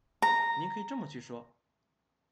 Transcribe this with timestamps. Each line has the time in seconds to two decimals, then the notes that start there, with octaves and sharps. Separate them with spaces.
0.22 A#5